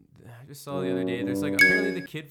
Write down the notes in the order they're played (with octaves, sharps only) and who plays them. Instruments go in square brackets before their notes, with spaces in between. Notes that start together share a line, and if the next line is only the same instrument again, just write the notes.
[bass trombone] F#2
G2
[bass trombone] F#2 [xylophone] G#6 C#7